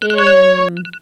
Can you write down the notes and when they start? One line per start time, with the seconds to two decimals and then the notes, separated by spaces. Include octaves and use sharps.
0.17 C#5